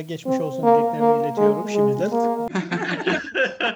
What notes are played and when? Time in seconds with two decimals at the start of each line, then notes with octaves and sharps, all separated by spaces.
0.26 C4
0.63 A#3
1.00 A#3
1.37 G#3
1.75 G#3
2.12 A#3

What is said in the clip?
geçmiş olsun dileklerimi iletiyorum şimdiden.